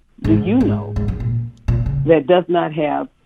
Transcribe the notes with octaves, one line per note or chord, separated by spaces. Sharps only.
G#2
G#2
G#2
F#2
A#2
A#2
C#3